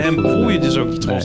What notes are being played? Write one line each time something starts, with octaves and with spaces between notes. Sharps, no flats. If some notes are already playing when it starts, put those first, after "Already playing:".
E3 D6
E6
G3 C4 E4
E6
E3
G3 C4 E4
E3